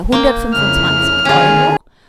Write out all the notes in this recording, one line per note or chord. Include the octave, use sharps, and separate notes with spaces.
A#3 G5
F2 C#3 E4 F6
B2 D3 D#3 C#4 F4 G#4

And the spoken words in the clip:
125 Euro